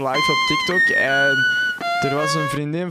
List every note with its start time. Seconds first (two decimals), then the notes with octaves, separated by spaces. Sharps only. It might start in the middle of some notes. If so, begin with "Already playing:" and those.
0.14 C6
0.74 A#6
1.11 F#6
1.82 F5
2.21 C#5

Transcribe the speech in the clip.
live op TikTok en er was een vriendin